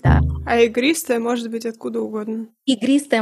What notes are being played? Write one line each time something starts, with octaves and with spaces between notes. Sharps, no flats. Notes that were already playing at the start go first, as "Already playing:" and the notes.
D#2 C3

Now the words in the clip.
да. А игристое может быть откуда угодно. Игристое